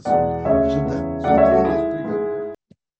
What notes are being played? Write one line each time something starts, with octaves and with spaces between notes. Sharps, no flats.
E2 B2 G#3 D5 F#5
D2 C#3 G#3 C#5 E5
E2 C#3 G#3
D2 C#3 F#3 A3 D5 F#5
C#5 E5
F#4 A4
G#2 G#3 E4 G#4
G#2 G#3